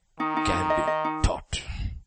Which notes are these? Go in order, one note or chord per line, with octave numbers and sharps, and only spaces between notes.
D#3 D#4
D#4
D#4
D#5
D#5
D#4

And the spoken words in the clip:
can be taught.